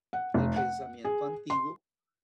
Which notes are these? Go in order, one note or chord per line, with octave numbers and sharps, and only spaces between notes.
F#5
F1
F#5
G#4
C6